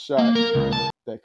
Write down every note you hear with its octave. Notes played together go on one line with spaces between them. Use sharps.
A#3
A#4
C#2
A5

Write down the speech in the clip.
shot that